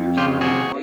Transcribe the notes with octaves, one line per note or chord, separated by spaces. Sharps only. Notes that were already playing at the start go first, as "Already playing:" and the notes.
Already playing: F2
C#3 F4 G4
C3 F#4 G#4